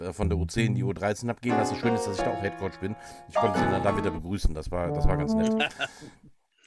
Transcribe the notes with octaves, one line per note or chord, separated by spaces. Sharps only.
E2
B2
B2 C4 D4 F#4 G#4
A#3 F#4 A#4 C5
E3 F4 C#5
D#5 F5 G#5 A#5 D6
D2 B2 E3 F#3 A4 F#6
D#3 A3 C#6
D3
A3